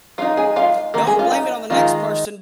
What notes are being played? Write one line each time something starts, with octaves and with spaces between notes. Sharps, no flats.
G#3 D#4 F4 F5
G#4 G#5
F4 F5
D#3 A#3 A#4
G#3 G#4
F4
D#4
D#3 G#3 D#4 F4